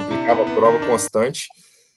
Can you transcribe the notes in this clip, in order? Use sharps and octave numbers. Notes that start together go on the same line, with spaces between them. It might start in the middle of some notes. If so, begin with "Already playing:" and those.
Already playing: D4
C3 E4
B3
B3
D#3
D4